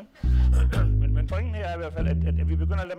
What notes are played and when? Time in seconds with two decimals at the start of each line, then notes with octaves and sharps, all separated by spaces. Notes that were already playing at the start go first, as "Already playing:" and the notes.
0.24 B1
0.73 G#1 A2
1.30 E2
1.98 D#2 E3